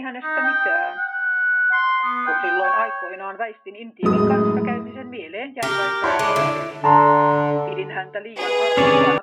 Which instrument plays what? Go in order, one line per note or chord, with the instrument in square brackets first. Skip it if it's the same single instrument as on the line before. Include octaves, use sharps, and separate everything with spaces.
[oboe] D#4
G5
F#5
C6
B3
G5
C#5
[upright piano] F#2 A2 G#3 D#6
[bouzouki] G4 [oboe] A#4
[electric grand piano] E4 C#5 D5 [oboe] F#5 [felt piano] A5 B5 C6
[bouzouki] G#3 [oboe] D6
[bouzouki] D3 [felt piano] E5
[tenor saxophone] D3 [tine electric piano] A5 A#5 C6
[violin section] G#4 [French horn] B4
[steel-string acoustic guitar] C3 D#3 D4 [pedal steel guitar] C#4 C#5 D5